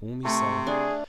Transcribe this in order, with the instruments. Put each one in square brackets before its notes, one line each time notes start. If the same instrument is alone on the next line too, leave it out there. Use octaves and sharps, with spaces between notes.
[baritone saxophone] C3 [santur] A3 [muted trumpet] C#6
[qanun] D4 [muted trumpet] G#4